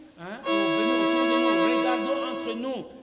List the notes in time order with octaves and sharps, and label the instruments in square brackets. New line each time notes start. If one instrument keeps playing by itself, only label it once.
[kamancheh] E4 C#5